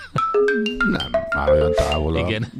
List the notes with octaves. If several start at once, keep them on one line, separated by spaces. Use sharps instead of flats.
E6
G#4
G6
F7
F6
G7
E5
F6
C5
A4
E5
F7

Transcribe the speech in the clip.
nem már olyan távol a Igen.